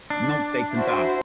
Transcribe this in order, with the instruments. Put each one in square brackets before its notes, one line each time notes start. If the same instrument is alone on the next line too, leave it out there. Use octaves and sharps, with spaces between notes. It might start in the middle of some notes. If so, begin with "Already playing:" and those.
[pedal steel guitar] D4
[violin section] E4 C5 [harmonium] F#4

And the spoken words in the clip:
Nu, teiksim tā,